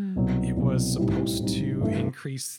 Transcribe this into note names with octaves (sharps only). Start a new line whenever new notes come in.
C2 B2 F#3
C2 B2 F#3
B1 A2 G3 C4 D#4
B1 A2 G3 C4 D#4
G2 E3 A3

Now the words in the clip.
It was supposed to increase